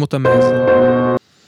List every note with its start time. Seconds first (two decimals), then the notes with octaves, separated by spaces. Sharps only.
0.25 B2 C5
0.67 B2 C5